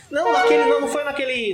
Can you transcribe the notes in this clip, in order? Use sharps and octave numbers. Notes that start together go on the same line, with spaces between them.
A#4
F#5
A#4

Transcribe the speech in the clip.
Não, naquele. Não, não foi naquele.